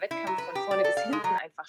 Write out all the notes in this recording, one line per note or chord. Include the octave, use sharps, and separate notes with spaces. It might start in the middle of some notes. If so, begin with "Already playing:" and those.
E4
F#3
B4
G4
D5
A4
F5
G#3
F#3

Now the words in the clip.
Wettkampf von vorne bis hinten einfach